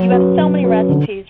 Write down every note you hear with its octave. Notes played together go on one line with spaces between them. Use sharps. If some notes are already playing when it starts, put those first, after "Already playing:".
Already playing: F#3
C#4 F#4 B4
F#3
C#4 F#4 B4
D3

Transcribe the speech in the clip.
you have so many recipes